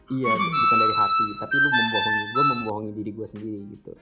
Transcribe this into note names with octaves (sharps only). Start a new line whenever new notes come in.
C#6
D6
E6
G6
A5
A5
E6